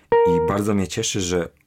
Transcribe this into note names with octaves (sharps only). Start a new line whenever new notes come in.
A#4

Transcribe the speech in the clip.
i bardzo mnie cieszy, że